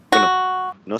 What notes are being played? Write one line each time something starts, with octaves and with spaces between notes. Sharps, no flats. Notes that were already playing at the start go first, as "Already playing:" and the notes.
F#4